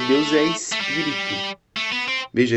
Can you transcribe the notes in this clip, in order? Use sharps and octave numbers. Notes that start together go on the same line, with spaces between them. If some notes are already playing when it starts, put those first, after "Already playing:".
Already playing: A3
A3
G3
A3
B3
C4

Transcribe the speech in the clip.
Deus é espírito. Veja,